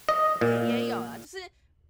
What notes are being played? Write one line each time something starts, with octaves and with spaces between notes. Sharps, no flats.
D#5
A#2